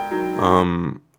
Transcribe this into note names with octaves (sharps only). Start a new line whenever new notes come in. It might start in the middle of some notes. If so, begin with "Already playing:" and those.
Already playing: E1 G5
D#3 F#3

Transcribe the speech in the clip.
Um